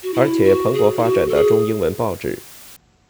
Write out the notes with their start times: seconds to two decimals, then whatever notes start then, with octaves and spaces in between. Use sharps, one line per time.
0.03 F#4
0.14 E4
0.44 F#4
0.74 G#4
0.97 E4
1.04 F#4
1.28 A4
1.35 G#4